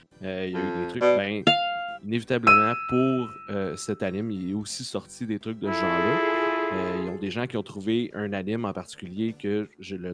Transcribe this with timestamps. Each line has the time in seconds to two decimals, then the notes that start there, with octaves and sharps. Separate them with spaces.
0.54 F2
1.01 B2 D5
1.47 F5
2.47 E6 D#7
5.66 E4 F4 G#4 A4